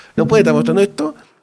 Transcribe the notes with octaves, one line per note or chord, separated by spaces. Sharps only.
A3
C#3
D#3
A#3